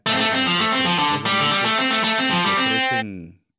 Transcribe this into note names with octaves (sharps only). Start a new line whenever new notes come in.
A3
C4
A3
C4
F3
A3
C4
F3
D3
G3
D3
G3
A3
C4
A3
A3
C4
F3
G3
C4